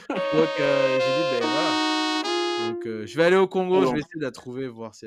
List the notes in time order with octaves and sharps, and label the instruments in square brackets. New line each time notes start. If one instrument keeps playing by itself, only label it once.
[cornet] D#4 [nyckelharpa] C#5
[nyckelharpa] C5
[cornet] F4
[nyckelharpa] D#4 [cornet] F#4
[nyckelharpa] F4 [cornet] G#4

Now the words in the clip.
Donc euh, j'ai dit, ben voilà. Donc euh, je vais aller au Congo, je vais essayer de la trouver, voir si